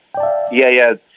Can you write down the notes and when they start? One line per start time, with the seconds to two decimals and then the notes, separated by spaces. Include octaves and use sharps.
0.14 G5
0.17 D5
0.20 A5
0.23 E5
0.26 F5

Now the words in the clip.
Yeah, yeah,